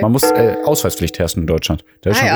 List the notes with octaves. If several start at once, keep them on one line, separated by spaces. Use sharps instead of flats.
D#4 A4 B4 F#5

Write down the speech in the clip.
Man muss äh, Ausweispflicht herrschen in Deutschland. Das ist Ah, schon ja.